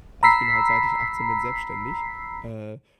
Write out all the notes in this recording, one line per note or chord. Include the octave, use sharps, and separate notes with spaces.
A#5 B5 E6 B6 C7